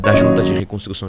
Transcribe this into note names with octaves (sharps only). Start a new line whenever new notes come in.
C#5
D#2 C#3 F#3 D#5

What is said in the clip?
da Junta de Reconstrução